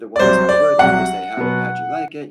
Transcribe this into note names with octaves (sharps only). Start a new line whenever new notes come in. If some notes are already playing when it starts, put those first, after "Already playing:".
D5
C2 C3 F#3 C5
D5
C2 C3 F#3 F#5
B2 F#3 B3